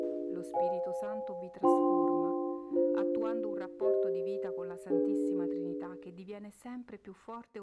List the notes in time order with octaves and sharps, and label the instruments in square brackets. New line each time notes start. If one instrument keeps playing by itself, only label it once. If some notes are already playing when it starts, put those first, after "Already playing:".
Already playing: [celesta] D4 F4 G#4 B4 D#5
C5 F5 G#5
D4 F4 C5 G5 C6
D4 F4 C5
G4 C5 D#5
D4 G#4 B4